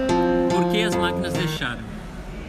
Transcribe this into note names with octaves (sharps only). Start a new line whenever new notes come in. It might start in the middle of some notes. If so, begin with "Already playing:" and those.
Already playing: C4
F3
F3
F2
D#3